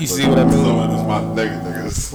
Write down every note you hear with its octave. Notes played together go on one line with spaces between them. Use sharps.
A1 A2 E3 B3